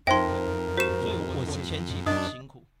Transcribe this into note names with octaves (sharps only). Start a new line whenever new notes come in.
F2 D#4 A#4 C5 E5 G5 C6
F#4 G4 C5 E7
F#2 D4 D#5 D#6